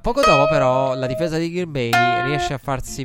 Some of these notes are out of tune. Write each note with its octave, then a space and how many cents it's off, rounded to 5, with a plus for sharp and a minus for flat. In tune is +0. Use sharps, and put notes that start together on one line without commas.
D#5 +25
F4 +20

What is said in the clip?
poco dopo, però, la difesa di Green Bay riesce a farsi